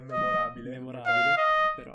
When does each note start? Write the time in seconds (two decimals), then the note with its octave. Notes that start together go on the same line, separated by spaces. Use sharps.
0.12 D#5
1.06 F5
1.37 D#5